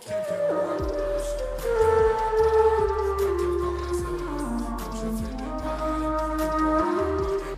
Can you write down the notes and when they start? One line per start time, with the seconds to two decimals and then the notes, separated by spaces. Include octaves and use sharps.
0.08 D#5
0.25 D5
0.38 D5
0.50 D#4
0.63 F4
0.75 G4
0.92 D5
1.38 C5
1.63 A#4
1.76 A4
2.77 G4
3.28 F4
4.28 D4
4.45 A#3
4.62 A#3
4.78 A3
5.28 C4
5.45 D#4
5.62 D#4
5.79 D#4
6.30 D#4
6.80 F4
6.97 G4
7.30 G4